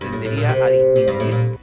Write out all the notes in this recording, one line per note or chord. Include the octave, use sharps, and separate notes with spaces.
G2
A2
A2
A#2
C3
C3
G2
A2
A#2